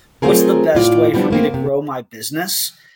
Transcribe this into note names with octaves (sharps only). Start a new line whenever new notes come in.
F#3 A3 C4 F4 G#4 A#4
A2 F4 D5
F3 G3 B3 C#4 D4
A3 A#3 C4
C3